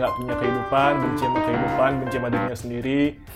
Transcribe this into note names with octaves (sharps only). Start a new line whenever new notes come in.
C6
D4
G4
E4
D3
A#5
D#4
C#2
F4
C5
G2